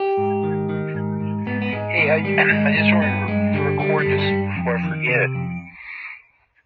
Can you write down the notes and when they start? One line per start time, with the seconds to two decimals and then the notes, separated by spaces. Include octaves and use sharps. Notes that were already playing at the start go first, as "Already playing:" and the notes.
Already playing: G4
0.17 G#2
0.43 D#3
0.69 D#3
0.94 G#2
1.20 G#2
1.46 G#2 B3
1.62 B3
1.72 G#2 G#3
1.98 D#3 B3
2.24 D#3 G3
2.50 G#2 G#3
2.76 G#2 G#3
3.01 G2 B3
3.28 G2 G#3
3.54 D3 G3
3.79 D3 G3
3.99 G3
4.05 G2
4.18 G3
4.31 G2
4.57 F2
4.83 D#3
5.09 C3
5.35 F2